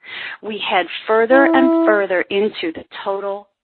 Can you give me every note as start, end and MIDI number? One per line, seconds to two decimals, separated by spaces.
1.32 1.96 64